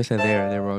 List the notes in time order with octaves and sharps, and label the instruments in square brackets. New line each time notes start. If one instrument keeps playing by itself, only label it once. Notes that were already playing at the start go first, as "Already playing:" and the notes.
[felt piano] C5 E5 [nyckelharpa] A5
[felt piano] D5 F5